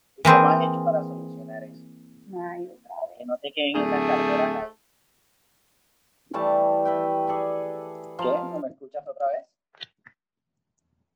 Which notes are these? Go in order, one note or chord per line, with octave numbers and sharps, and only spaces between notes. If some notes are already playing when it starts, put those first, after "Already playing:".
E3 A#3 C4 G#4
D1 A3 G#4
E3 G3 A3 A5
B4 E5 G5
G#4 A4 D5 G#5
F3 F5 A#5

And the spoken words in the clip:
¿Y cómo has hecho para solucionar eso? Que no te queden esas carteras ahí. ¿Qué? ¿No me escuchas otra vez?